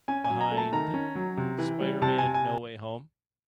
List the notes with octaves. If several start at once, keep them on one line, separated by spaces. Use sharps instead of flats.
C#4 G#5
G#5
F#3
A#5
A3
A5
D#3 A#5
C#4
F#3
C3
E3
G3
C3 A5
C3 G#5
G#5